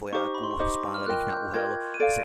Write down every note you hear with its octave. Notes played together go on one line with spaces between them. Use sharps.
D#4 G4 C5 D#5 C#6
B5
C6
C#6
D#4 G4 C5 D#5 D6
F6
F4 A#4 D#5 G5 F#6
G6
F4 A#4 D#5 G5 G#6
D#7
A4 D5 F5 D7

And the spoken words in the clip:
vojáků spálených na uhel, ze